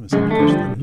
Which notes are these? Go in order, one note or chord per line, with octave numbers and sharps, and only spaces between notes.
F#2 G#3
A3
D3 F3
G3